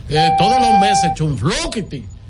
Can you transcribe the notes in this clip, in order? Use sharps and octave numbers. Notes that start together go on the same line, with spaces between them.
G5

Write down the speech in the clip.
todos los meses chunfluquiti